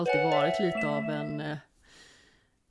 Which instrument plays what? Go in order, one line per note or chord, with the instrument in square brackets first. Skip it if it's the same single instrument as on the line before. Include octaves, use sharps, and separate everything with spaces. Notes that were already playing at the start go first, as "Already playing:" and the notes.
[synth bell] B4 C#5 G#5 [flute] F#5
[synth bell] C#5 [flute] E5
[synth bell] A3 E7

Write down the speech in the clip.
alltid varit lite av en eh,